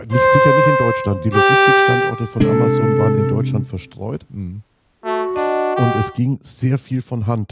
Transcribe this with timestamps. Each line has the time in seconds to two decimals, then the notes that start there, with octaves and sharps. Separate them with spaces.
0.12 C5
1.34 G4
2.40 C3 G#3 D4 A4
5.04 A3 F#4
5.36 D4 D#5 F#5
5.76 G4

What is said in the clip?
äh, nicht, sicher nicht in Deutschland. Die Logistikstandorte von Amazon waren in Deutschland verstreut Hm. und es ging sehr viel von Hand.